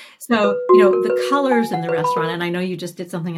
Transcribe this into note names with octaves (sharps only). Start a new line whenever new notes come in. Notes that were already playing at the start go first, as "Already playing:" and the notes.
B4
F#4
A#4
B4
G#5
F#5
B4
B5
A#4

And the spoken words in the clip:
So, you know, the colors in the restaurant, and I know you just did something